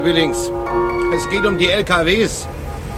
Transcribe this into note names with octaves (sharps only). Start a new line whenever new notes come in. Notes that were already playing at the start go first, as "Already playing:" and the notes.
Already playing: A#3 C#4 F4
A#3 F4 C#6
C#6
A#5
F5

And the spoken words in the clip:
Billings. Es geht um die LKWs.